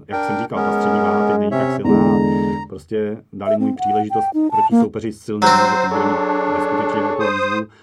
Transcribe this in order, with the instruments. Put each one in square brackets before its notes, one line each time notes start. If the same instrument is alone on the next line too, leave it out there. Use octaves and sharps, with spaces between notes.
[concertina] D4 A#4 G5
[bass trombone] G#3 [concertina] B3 C#4 A#4
[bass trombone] C3 [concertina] C#4 C#5 E5
[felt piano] E2 G#3 [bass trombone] D3 [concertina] A#5
[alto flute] E5
C4
F#5
G5
D#4
A5
A#3
[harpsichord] F#3 C4 [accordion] C5
[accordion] D4 [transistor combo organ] G#4 A4 C#5
[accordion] C5 D#6